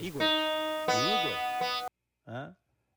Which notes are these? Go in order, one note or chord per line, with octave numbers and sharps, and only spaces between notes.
D#4
B3
B3